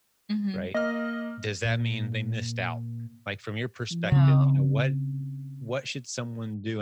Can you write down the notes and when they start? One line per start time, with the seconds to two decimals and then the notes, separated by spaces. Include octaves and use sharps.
0.74 A#3 D#5 F6
1.64 A#2
4.12 C#3 C4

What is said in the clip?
mm-hmm. right? Does that mean they missed out? Like from your perspective, no. you know, what what should someone do?